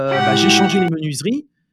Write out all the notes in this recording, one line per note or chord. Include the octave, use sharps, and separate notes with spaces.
A2 G#3 E4 F#4 G4 F#5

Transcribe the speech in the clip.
bah, j'ai changé les menuiseries